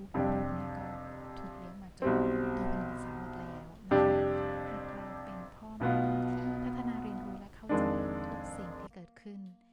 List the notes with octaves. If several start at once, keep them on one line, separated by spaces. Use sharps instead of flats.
F2 C3 G3 D4 G4
B1 B2 G3 C4
F2 C3 G3 D4 G4
B1 B2 B3 F4
F2 D#3 G#3 D4